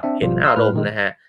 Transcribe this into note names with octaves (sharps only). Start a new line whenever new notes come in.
C4 D4 E5
G#1 B2 F3 G3 F4
E5 F5 A#5 C6 D#6 E6
A2 B4 F6
A#2 D#3 G#3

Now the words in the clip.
เห็นอารมณ์นะฮะ